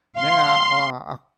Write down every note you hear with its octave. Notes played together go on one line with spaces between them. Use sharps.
F5 C6